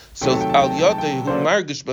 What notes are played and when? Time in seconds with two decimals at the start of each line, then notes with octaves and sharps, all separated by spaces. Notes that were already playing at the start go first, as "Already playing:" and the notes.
0.21 C3 D#3 F#3 A3 G5
0.30 A5
0.41 G5
0.50 A5
0.60 G5
0.70 A5
0.79 G5
0.89 A5
0.98 G5
1.27 D3 F#3 A#3 D4 C5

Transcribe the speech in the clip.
So al margish.